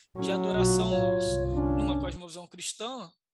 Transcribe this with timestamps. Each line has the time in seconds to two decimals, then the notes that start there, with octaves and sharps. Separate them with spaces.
0.17 A2 F#3 C#4
0.56 B1 D3 F4 F#4
0.90 A2 F4 C#5
1.25 G1 C2
1.54 C#4 D4